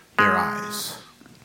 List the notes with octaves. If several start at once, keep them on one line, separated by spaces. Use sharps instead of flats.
G#3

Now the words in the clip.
their eyes.